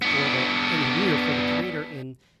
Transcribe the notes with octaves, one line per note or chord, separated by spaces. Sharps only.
B3 D4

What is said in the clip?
for the engineer, for the creator in